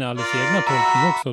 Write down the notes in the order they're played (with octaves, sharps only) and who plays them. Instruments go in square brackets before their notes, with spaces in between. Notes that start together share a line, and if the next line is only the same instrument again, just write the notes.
[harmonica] F4 A#4 D5
[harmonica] F#4 E5 B5 [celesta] A#5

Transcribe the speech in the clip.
alldeles egna tolkning också,